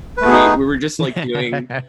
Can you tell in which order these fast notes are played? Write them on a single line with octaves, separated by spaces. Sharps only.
B4 A3 B3 G#4 D#4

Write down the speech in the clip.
And we, we were just like doing